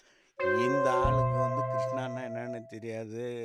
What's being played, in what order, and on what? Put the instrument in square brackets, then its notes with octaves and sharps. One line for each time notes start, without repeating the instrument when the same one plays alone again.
[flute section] F#4 C#5 [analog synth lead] C5
[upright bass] B2 [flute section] E5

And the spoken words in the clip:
இந்த ஆளுக்கு வந்து கிருஷ்ணான்னா என்னன்னு தெரியாது